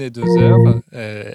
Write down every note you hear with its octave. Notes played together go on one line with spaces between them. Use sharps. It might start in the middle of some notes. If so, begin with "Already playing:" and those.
F3 A#4
A#2
F3